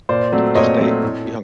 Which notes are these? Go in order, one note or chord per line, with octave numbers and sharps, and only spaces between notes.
A#2 C5 D5
F#3 A3 C4
A#2 C#5 D#5
F#3 A3 C4
A2